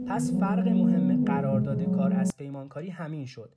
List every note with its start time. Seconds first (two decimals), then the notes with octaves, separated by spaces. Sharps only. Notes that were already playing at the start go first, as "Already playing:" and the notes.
Already playing: B3
0.16 D#3
0.25 F3
0.33 F#3 G#3
0.48 F#3
0.64 A#3
0.93 B3
1.12 D#3
1.23 F3 G#3
1.37 C#3
1.52 B2 G#3
1.62 C#3
1.72 F3
1.82 F#3